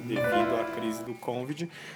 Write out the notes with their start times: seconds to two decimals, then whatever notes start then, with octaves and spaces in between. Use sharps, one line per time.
0.16 D5
0.24 B4
0.32 F4
0.40 E4